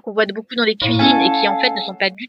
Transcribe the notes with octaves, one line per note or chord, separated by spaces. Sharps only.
A2 E4 F5 C#6
A3 C#4 A4 C#5 F#5 G#5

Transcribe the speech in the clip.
qu'on voit beaucoup dans les cuisines et qui en fait ne sont pas du